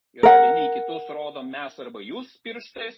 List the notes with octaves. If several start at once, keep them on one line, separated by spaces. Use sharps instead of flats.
A#4 F#5